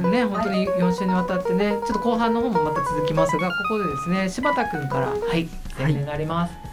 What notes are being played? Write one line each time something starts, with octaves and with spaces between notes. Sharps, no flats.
B4
D#5
F5
D#5
C#5
A#4
B4
A#4
B4
C#5
A#4
G#4
A#4
A#4
B4
A#4
A#4
C#5
B4
C#5
B5
C#6
F6
D#6
B5
G#5
F#5
B4
G#4
A#4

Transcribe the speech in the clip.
ね、本当に4週にわたってね、ちょっと後半の方もまた続きますが、ここでですね、柴田君から、はい、宣伝があります。